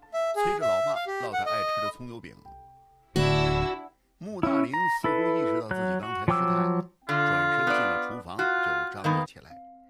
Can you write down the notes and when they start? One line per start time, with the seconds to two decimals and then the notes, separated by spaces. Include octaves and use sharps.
0.14 E5
0.36 G#4
0.62 E5
0.95 F5
1.07 G4
1.33 F#5
1.46 D#5
3.16 D1 D2 D4 E4 F#4 E6
4.43 C#4 E4
4.74 A#5
5.04 E4 A4 B4
5.71 F#3 F#6
6.03 F#4
6.28 F3 F#3 G5 D6 E6
7.09 D3 F4
7.67 B3 D4 D5
8.39 F4 F#4
9.04 D#3 A#3 B3